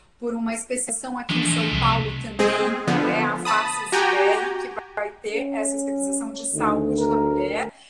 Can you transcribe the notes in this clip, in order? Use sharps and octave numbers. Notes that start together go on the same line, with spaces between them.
E3 F3 G#3 A3 D4
C2 C3
G#3 C4 G#4
D3 F3 B3
A5 B5 D#6
F#4 G4 G5 G#5 A#5
C#4
D2 D#3
A#4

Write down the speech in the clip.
por uma especialização aqui em São Paulo também, né? A FACES IBR, que vai ter essa especialização de saúde da mulher,